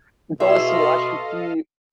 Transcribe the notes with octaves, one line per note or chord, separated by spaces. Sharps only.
B2 E4 G#4 E5 C6 E7
A4 D#5 F5